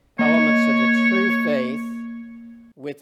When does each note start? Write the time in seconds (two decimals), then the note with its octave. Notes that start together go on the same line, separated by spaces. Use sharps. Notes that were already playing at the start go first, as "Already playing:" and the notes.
0.19 A#3 C#5 D#5